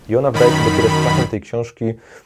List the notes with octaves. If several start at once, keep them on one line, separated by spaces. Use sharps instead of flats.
F#2 D#3 B5